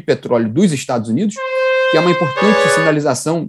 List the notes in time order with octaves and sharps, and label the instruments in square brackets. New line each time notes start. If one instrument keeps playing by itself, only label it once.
[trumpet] C5
[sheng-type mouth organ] G#4 B4 D5 [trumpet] C#5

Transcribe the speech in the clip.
petróleo dos Estados Unidos, que é uma importante sinalização